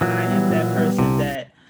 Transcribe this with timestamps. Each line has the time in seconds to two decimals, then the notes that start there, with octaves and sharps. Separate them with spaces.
0.01 A#2 E3 F#3
0.26 G3 B3
0.50 A#2
0.75 G3 B3
0.99 C2 C3